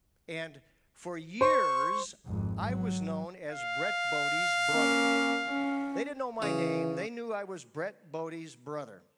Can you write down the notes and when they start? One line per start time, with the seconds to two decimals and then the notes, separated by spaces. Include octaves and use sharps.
1.41 C5 C#6
2.25 G#1 F2
2.65 F#3
3.50 F5
4.71 A#3 C#4
5.47 C#4
6.42 C#3 E3